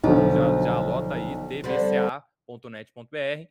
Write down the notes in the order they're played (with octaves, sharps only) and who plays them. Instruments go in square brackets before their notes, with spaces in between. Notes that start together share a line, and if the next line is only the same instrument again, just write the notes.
[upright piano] B1 D3 [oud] F3
[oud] D3 G3 C4